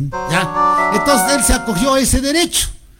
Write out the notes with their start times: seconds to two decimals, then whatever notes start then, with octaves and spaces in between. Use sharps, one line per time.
0.12 F#3 C5
0.34 C#5
0.45 D4
0.56 D5
0.77 F#3 E5
0.93 E5
1.09 F#3 F#5
1.25 F5
1.41 F#3
1.74 F#3